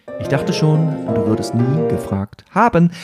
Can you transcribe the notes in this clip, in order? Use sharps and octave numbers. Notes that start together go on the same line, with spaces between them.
C4 D5
D#5
F3
A#4
G#3 A4
F3
C4
F3
A#3 E4
C#4
F4
G3
A#2 G4
A#3
C#4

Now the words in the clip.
Ich dachte schon, du würdest nie gefragt haben.